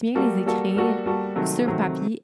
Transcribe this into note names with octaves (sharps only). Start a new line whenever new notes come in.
G3 A#3 F#4 A4
G3 A#3 F#4 A4
G3 A#3 F#4 A4
G3 A#3 F#4 A4
C3 D#3 F#3 A3 C4
C3 D#3 F#3 A3 C4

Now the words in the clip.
viens les écrire sur papier,